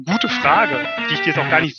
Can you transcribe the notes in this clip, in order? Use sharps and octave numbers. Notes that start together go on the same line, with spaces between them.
F5
B3
D#2
D4
D4
E5
A#3
G4
C#3
C3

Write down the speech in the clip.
gute Frage, die ich dir jetzt auch gar nicht